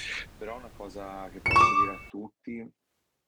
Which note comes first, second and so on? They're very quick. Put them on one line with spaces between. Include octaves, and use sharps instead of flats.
C#7 E7 C#6 D6